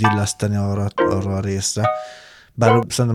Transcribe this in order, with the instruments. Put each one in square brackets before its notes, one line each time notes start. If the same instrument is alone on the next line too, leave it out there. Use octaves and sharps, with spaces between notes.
[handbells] F#5 A5 B5 D6 G6 A6
D#4 F4 A#4 C5 C6
D#5 F#5 D#6
A#4 B4 F#5 B5 C6